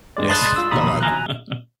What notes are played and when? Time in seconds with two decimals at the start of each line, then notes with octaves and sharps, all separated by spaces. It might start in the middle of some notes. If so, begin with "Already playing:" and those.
0.17 G2 G#3 D5
0.29 A5 B5 C6 D#6 F#6 A6
0.56 F4 E6
0.71 A#1 D#2 B2 A#5 B5 D#6
1.01 G#5 A#5 F#6